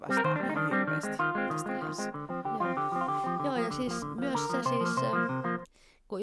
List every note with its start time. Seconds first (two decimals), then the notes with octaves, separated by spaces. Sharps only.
0.09 G3 C4
0.17 A#4
0.24 D#3 C5
0.36 D4
0.40 G3 C4
0.49 D#4
0.56 D#3 D4
0.71 G3 C4
0.87 D#3
1.03 G#3 C4
1.19 D#3 F4
1.35 G#3 C4
1.50 D#3
1.66 G#3 C4
1.82 D#3
1.98 G#3 C4
2.14 D3
2.29 F3 C4
2.45 D3 G4
2.60 F3 C4 F4
2.77 D3 G4
2.92 F3 C4
3.01 F4
3.08 D3 G4
3.24 F3 C4
3.40 D3
3.56 F3 A#3
3.71 D3
3.87 F3 A#3
4.02 D3
4.18 F3 A#3
4.35 D3 A#4
4.50 F3 A#3
4.65 C3 C5
4.81 F3 A#3
4.97 C3 C5
5.13 F3 A#3
5.29 C3
5.44 F3 A#3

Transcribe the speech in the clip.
vastaan ja. ihan hirveästi lasten kanssa. Joo. Joo, ja siis myös se siis, kun